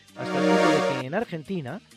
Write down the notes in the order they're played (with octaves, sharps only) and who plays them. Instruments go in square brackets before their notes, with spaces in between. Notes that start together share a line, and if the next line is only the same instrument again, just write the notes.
[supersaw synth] F#3 D#4 A#4 C#5 D5 F5